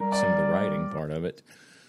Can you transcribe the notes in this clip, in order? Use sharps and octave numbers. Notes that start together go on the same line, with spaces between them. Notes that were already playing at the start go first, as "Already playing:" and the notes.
Already playing: G3 A#4
D5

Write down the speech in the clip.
do some of the writing part of it,